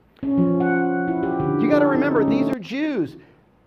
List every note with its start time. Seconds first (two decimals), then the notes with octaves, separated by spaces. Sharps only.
0.23 C#4
0.38 F3
0.60 F#5
1.08 E4
1.23 G4
1.40 D3
1.72 A4
1.95 D#4
2.16 C#4
2.28 A3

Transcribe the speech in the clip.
You got to remember, these are Jews.